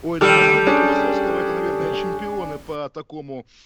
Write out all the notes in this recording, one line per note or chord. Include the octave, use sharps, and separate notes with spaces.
D#3 G3 G4 A4 F6
C#4 D4 G#4